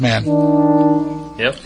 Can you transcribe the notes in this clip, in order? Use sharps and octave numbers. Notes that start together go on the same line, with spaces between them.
D#3 D4